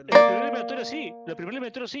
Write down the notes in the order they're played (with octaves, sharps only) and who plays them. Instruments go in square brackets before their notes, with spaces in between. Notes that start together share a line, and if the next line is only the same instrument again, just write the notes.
[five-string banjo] A#3 D5